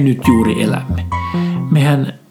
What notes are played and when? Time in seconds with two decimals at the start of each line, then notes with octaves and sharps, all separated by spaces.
0.24 F2 A#5 C6
0.46 F3
0.68 C3
0.90 F2
1.12 F2 B5 C#6
1.34 F3
1.56 C3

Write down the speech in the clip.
nyt juuri elämme. Mehän